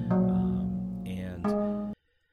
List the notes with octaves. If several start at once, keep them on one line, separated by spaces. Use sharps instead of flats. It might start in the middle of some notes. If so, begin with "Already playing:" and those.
Already playing: B1 A#2 F3
F#3
G#3